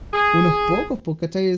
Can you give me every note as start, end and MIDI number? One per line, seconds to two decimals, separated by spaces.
0.14 0.83 68